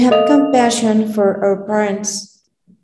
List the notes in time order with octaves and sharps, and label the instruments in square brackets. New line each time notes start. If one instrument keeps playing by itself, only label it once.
[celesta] A4 A#4 D#5 F5 D#6 F7